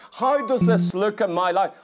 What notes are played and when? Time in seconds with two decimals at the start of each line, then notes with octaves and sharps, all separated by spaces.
0.22 C#6
0.61 F3